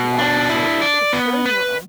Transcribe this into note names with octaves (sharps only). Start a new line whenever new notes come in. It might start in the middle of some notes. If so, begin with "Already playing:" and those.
Already playing: B2
D4
E4
D5
B3
B4